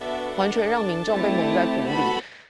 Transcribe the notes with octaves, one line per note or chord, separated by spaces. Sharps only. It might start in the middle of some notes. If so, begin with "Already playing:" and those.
Already playing: B3 D4 F#4 A4 E5
D4 A4 F#5
A5
A3 C4 E4 G4
B3 F#4 A4 B5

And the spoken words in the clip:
完全让民众被蒙在鼓里。